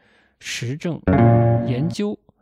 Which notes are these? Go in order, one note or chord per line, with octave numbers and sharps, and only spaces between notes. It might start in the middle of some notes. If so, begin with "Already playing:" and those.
F#2
C#3
A#2